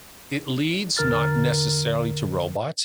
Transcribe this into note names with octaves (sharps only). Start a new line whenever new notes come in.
E2 D3 A#4 F6 A6